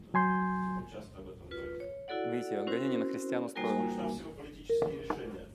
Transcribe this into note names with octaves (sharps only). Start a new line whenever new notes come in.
F#3 G#5 C6 G6
F4 B4
C#5
E4 F#4 A4 D5 F#5
C4 C#4 E4 F#4 A#4 C5
G3 A#3 D#4 F#4 A#4 G#5
A#4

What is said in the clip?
Да? Он часто об этом говорит. Видите, гонение на христиан устроил. Это всего навсего политические решения